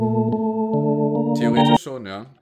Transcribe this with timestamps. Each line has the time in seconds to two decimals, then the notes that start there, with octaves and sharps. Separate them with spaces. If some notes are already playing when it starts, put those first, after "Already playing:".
Already playing: A#2 A3
0.33 A3
0.74 D3
1.15 A#3
1.56 D3 G5 A#5